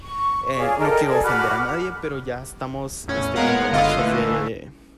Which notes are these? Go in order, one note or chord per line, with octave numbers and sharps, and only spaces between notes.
C#6
F4 G#4 C#5 D5
A4 A#4 D#5 G5
G#4 A4 D5
F#4 B5 D6 F6
E2 A2 C#4
G#3 B3 A#4 C#5 F5 F#5
G1 D3 E4 F4 D#5 F5
D3 E3 A3